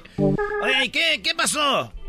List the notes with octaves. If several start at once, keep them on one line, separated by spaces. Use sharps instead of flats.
D3 G3
G#4
G#4
G#5